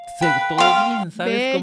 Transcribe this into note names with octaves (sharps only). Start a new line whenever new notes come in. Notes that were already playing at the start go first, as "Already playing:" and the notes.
Already playing: F5
B4 G5
F5 G5 C6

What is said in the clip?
todo bien, ¿sabes?